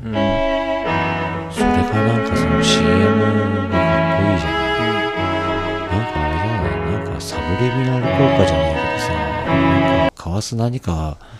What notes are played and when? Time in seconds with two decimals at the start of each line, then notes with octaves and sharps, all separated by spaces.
0.13 C#4 E4
0.85 F#2 E3 B3 D#4
1.56 G#3 B3
1.92 A3 C#4
2.29 E2 B2
3.71 F#2 E3 C#4 E4
4.43 E4 G#4
5.15 F#2 D#3 E4 G#4
5.88 D#4 F#4
6.58 F#2 C#3 E3
7.30 B3 D#4
8.01 F#2 C#3 E3 C#4 E4
8.73 B3 D#4
9.45 F#2 C#3 E3 C#4 E4